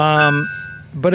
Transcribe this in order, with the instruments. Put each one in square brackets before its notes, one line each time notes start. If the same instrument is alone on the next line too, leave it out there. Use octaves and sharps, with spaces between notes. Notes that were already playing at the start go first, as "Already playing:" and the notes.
[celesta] F#6 G6 E7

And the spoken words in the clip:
um, but